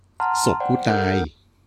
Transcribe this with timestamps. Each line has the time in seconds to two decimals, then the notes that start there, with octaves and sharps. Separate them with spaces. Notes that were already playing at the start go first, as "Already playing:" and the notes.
0.20 F#5 A5 A#5 C6 F6
0.60 C5 D5 F#5 G5
0.88 D4 A4 A#4 F#5 F6 G6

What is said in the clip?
ศพผู้ตาย